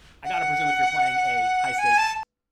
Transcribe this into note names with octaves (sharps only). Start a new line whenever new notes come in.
F#5
G#5
A5